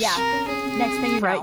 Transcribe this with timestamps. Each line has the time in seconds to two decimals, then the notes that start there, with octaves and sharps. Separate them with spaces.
0.16 C3 A#4
0.32 C#4
0.48 C#4 G#4
0.65 C3
0.80 C3
0.97 C3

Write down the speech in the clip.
Yeah. Next thing you Brett know.